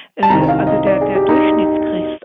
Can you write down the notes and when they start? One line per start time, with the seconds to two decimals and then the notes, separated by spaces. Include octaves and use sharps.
0.23 A5
0.30 C2 C3 D#3 A#5
0.48 F5
0.67 D#5
0.87 D5
1.01 G#4
1.15 G4
1.29 D#4